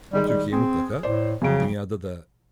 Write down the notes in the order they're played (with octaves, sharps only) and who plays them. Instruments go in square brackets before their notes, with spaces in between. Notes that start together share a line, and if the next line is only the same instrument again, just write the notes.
[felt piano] D#3 G#3 D5 [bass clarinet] G3
[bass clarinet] G3
[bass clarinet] C4 [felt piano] G#4
[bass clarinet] A2 [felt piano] C5 D5
[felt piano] F2 F#3 D7 [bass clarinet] C#3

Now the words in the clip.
Türkiye mutlaka dünyada da